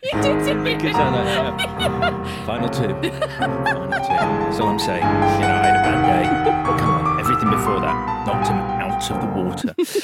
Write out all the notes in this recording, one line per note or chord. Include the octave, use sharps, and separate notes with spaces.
G#1 G#2 D#3 G#3
F1 E2 B2 G3 A#3 A#5
F1 E2 B2 G3 A#3
C#2 C3 F3 A3 C#4
C#2 C3 F3 A3 C#4
G5
G#5
G1 G2 E3 G#3 A5
A5
A#5
A5
G1 G2 E3 G#3 G#5
G5
F#5
F#5
F1 D#2 D#3 F#5
G5
F#5
G5
F1 D#2 D#3 C#6
C#6
D6
E6
B1 A#2 G3 B3 D6
C6
B5
A5
B1 A#2 G3 B3 G5
G#5
G5
G5
G5
F#1 F2 D3 F#3 A#3 G5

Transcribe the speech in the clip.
You did, Didn't make it sound like that. Final two. Final two. That's all I'm saying. You know, I had a bad day. Come on, everything before that knocked him out of the water.